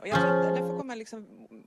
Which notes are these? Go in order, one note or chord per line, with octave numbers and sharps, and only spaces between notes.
F3 C#4 G#4